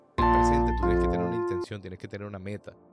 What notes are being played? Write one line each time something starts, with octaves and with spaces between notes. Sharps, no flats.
A#1 A#2 A5 C6
F2 F4